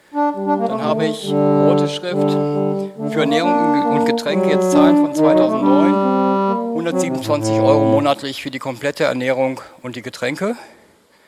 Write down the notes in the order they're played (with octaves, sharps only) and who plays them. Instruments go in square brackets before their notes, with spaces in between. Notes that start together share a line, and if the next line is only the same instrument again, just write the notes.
[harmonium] D4
[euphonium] G3
[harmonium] D4
A#3
A3
[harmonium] C3 [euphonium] A3
[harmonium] D#3
[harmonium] D3 [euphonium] G3
[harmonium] D3 [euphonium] G3
[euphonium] G3
[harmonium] D3 [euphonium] A3
[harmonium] D#3
A#3
[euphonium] A#3 [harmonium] D4
[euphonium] A#3
[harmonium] F#3 [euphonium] G3
[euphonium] D4
[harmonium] D#3 [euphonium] D#4
[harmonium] F#3
A3
[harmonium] G3 [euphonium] D4
[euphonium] C4
A#3
[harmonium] F#3 [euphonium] C4
[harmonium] C3
A2
A2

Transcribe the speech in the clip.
Dann habe ich rote Schrift für Ernährung und Getränke, jetzt Zahlen von 2009, 127 Euro monatlich für die komplette Ernährung und die Getränke.